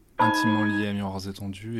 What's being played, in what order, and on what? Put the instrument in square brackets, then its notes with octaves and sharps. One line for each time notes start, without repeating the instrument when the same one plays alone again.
[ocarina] D#4 [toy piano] C5 A5 B5 [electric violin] G#5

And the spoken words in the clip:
intimement lié à Miroirs étendus.